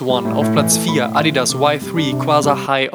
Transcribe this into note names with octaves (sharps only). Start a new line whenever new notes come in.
G3
A2
A2
E3
A3
A2 B5
A2
E3 C6
A3
C3 D6
C3
G3
D4
C3
C3
G3